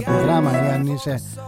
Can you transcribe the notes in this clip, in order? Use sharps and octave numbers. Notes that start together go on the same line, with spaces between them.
E3 B3 F#4 B4 C#5
E5